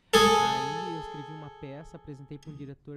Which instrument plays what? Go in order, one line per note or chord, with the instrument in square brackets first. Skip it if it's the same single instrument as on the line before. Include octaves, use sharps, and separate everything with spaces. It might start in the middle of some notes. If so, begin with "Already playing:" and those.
[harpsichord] G#4 A4